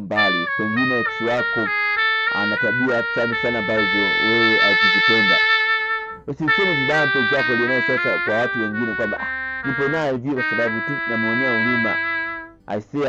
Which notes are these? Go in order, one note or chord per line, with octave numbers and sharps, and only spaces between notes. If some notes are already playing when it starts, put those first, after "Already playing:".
D5
C#5
D#5
A4
A#4
G#4
A4
A#4
B4
A#4
A4
A4
A4
G4
D#4
E4
F4
G4
F#4
C4
A#3
D#4
E4